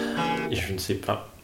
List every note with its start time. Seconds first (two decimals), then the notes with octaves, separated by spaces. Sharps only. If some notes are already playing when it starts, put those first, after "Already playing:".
Already playing: A#3 D4 G4 A#4
0.16 C#3 E3